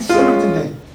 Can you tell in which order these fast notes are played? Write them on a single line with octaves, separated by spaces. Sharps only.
F4 G#3 C#4